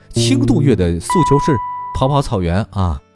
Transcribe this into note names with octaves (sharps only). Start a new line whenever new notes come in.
A#2
B5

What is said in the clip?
轻度越野的诉求是跑跑草原啊，